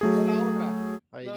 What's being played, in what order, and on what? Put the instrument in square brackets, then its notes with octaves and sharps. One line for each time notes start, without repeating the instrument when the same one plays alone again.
[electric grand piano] F#3 A3 G#4